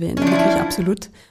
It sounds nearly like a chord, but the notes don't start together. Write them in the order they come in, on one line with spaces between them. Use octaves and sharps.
C#4 D4 F3 E4